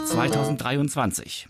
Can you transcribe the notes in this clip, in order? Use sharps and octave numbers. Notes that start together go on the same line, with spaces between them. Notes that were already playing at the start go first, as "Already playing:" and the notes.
Already playing: D#4
E3
A2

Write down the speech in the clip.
2023